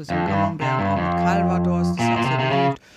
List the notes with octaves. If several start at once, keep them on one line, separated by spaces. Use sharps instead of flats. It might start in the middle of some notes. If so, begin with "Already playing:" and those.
F2
G2
C3
G2
F2
A#2
A#2
C3
C3
C#3